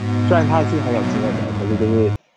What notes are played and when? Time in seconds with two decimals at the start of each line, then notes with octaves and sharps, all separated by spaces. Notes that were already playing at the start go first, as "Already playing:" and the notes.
Already playing: G#2 B2
1.03 F#2 A2
1.15 G#2 B2
1.26 F#2 A2
1.36 G#2
1.48 G#2
1.55 F#2
1.59 G#2
1.71 F#2
1.82 G#2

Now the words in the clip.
虽然他是很有经验的，可是就是，